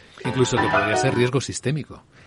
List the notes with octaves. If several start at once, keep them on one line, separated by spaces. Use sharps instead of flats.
F2
E2 G2 D#3 B5 A6
E5 F5 D6 D#6 F#6 D#7
D#4 F#4
G2